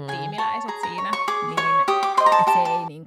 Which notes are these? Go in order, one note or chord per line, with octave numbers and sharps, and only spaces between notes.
G#4 G#5
C#5 A5
G#4 A#5
A#5
C#5
C#6
G#4 D6
C#5 C#6
G4 D#6
D6
C5 D#5 C6
A#5
A5
G4 A5
A5